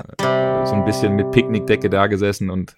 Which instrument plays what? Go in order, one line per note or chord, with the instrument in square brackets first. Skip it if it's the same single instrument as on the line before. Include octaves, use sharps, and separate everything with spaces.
[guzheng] C3 G3